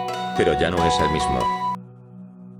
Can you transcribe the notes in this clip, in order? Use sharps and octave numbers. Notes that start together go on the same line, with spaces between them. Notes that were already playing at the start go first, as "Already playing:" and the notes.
Already playing: F#4 B4
E5
F#5
F#4 C#5
F#4 B4 G#5
B5
F#4 C#5 C#6
B5